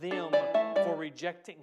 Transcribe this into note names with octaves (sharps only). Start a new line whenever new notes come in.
D4 A4
E3 D5
A3 E5
G3 D5